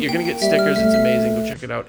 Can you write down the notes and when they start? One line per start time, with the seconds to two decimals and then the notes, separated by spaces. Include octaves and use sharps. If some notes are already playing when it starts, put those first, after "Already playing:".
Already playing: A#3
0.09 G5
0.25 G5
0.42 G3 E5
0.59 F6
0.76 A3 E5
0.94 E5